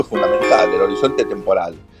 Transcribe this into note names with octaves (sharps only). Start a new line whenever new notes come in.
F4 F#4 C5
D#4 F#4 G#4 A6 D7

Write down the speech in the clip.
es fundamental, el horizonte temporal.